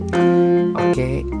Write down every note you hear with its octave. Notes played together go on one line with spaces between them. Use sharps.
F3
F3